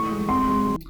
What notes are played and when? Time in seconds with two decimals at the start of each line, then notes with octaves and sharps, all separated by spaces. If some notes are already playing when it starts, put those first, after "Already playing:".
Already playing: E3 A3 C#6
0.11 G#3
0.29 C4 C6
0.48 G#3